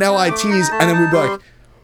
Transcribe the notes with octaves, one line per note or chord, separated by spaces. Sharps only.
C4 D#4
A3 D6
D6
D#4 A#5
A#5
A3 A5
D#4 A5
G3 C6